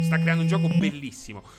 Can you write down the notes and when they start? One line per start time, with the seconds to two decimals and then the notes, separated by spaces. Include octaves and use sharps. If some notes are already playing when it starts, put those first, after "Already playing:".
Already playing: E3
0.71 F3
0.81 G3